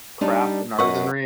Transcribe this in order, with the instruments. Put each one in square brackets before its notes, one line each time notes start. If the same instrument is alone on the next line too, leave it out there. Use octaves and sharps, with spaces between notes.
[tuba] G3 [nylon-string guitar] D4 D#4
[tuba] F#2 [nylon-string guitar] B4 D#5 F#5 [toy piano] C#6